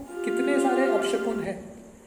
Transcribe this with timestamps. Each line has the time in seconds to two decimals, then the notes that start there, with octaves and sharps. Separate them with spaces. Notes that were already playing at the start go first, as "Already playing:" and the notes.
0.11 F4 G4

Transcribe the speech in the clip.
कितने सारे अपशकुन हैं।